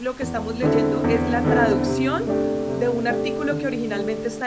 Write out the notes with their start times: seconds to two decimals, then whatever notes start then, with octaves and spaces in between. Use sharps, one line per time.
0.21 E2
0.62 D3 C4 E4 A4
1.04 E2
1.45 D3 C4 E4 A4
1.86 C3
2.27 A3 D4 G4
2.68 C3
3.09 A3 D4 G4
3.50 D3
3.90 A3 D4 G4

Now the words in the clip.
lo que estamos leyendo es la traducción de un artículo que originalmente está